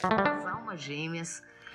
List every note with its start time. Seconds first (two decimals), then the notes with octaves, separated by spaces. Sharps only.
0.04 F#3
0.11 A3
0.18 G3
0.26 D4